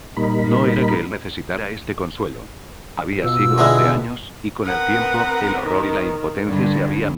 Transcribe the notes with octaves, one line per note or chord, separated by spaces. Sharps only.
A#2 G3 D#4 A#4 B5
B2 F4 E6
D3 E3 G#3
C4 A#4 B4 F#5 D#6
D#3
G2 D3